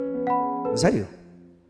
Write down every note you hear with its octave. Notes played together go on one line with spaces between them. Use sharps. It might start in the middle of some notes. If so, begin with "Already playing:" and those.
Already playing: C#4 B4
B3
F#5 B5
G#4
A4 B4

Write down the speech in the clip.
¿En serio?